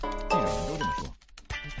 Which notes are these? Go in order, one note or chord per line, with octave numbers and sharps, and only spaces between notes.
G#3 D4 E4
G4 G#4 C5 D5 D#5 A5
B5 G6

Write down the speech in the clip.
记者们都这么说。